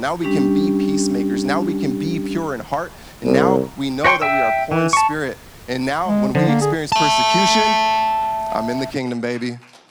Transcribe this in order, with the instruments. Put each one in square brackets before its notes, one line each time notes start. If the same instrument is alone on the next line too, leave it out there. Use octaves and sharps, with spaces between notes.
[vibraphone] G3 C#4 D4 G4
[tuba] C2
[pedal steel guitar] F#4 C#5 G5 C6 C#6
E5 G5 E6
E3
A5 C#6
[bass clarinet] G#3
[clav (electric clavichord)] D3 [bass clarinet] F3
[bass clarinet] A#3
G#4
[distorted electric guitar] E5 A5